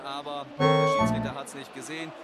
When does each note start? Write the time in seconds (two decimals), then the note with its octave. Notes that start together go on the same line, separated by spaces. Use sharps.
0.60 D#3 C4 A4 C#5 C#6
0.99 A#1 A3 A5